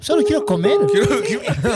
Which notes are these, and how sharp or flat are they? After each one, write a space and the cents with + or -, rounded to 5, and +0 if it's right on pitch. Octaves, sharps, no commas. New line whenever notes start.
G#4 +5
G#4 -40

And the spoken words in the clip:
Solo quiero comer. Quiero- quiero-